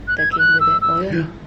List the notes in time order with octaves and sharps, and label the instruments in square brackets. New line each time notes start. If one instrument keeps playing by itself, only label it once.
[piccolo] F#6
G#6
E6
F#6
E6
E6